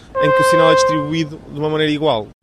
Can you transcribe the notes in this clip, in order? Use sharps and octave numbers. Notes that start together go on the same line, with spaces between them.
C5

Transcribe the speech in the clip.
em que o sinal é distribuído de uma maneira igual.